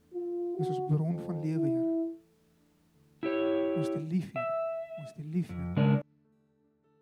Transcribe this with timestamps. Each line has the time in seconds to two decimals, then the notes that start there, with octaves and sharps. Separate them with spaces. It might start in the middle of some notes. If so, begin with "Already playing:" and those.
0.14 F4
0.57 F#4
1.08 F2
1.55 E4
3.23 E4 G4 C#5
4.36 E5
5.49 F2
5.76 C#3 G#3 D4 A#4 D5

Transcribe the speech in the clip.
U is ons bron van lewe, Here. Ons te lief, Here. Ons te lief, Here.